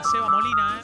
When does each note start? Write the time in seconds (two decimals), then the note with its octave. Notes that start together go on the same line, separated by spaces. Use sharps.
0.04 D6 E6
0.28 D6 E6
0.52 D#6 F6